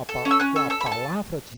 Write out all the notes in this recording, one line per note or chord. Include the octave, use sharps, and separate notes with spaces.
A4
C#4
E6
C#4 F#6
A4 E6
A4 E6
B5
A4
A5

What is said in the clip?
a, com a palavra de